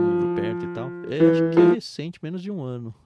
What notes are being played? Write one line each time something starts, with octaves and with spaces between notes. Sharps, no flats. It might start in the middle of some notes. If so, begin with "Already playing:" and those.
Already playing: F3
E3
F3